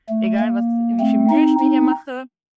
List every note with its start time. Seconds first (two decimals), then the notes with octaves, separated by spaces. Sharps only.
0.09 A3
0.39 A#3
1.00 A3 C4
1.30 C4 D#4
1.60 C4 D#4